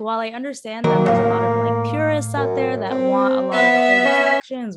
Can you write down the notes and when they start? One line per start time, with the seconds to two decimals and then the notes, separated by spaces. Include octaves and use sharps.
0.84 D#2 F#3 A#3 A#4
1.08 A2 F5
2.37 F#2
2.90 C4
3.54 B3 E5
4.05 C#4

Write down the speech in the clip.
while I understand that there's a lot of like purists out there that want a lot of the old attractions,